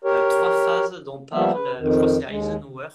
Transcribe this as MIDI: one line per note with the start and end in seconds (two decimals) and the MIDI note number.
0.04 0.85 67
0.04 0.85 70
0.04 0.85 73
1.34 1.51 53
1.34 1.51 55
1.34 1.51 58
1.34 1.51 59
1.34 1.51 76
1.53 1.71 71
1.79 2.18 41
1.79 2.18 51
2.29 2.57 39
2.29 2.57 56